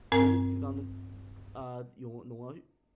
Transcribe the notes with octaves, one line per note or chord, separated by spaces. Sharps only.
G2 C4 A#4